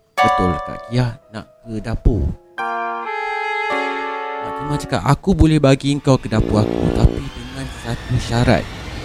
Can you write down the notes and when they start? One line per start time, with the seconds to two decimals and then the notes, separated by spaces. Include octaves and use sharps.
0.18 C#5 D5 F#5 B5
2.58 A#3 F4 G5 G6
3.06 G#4 A4
3.70 C#4 F#4 D5
6.33 A#1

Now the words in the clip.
Betul Kak Kia nak ke dapur? Mak Timah cakap Aku boleh bagi kau ke dapur aku Tapi dengan satu syarat